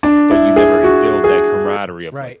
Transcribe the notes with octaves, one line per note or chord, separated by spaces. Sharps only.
D4
E4
G#4
F#4
G#4